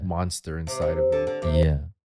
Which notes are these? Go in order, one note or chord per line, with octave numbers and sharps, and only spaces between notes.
C3
C3
D3
D3
C3